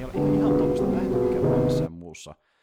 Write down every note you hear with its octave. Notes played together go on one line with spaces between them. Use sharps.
D3 G#3 B3 D4 G4
B2 B3 F4 G#4
B2 G3 C4 G4
B2 B3 F4 G#4
C3 D#3 B3 D#4